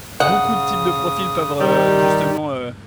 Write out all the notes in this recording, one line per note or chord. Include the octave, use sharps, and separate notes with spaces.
C#3 F#5 D#6
D#3 G3 G4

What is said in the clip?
beaucoup de types de profils peuvent euh, justement euh,